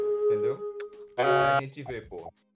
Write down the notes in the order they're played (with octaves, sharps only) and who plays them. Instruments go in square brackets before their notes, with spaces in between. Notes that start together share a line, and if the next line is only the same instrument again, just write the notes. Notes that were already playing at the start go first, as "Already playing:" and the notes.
Already playing: [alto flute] G#4
[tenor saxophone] B2
[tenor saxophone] C#3 [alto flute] F#4